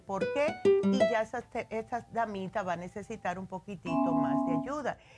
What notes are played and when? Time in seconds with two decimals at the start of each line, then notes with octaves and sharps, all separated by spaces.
0.21 B4
0.48 F#5
0.65 G4
0.83 G3
1.00 E5
3.86 B3 C#4 E5 G#5 C6